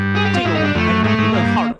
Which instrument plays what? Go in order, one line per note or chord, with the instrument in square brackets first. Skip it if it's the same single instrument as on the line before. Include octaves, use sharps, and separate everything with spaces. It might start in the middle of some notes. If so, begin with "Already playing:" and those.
Already playing: [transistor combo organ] G2
[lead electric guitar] G#4
G4
F4
[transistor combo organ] G#2 [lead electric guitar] E4
[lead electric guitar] D#4
[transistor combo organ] G2
[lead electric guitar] D4
[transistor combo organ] F2 [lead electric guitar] A3
[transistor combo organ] F#2
[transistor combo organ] G#2 [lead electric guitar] A3
[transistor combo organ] G#2
[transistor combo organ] G#2 [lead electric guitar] A#3
[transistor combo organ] G2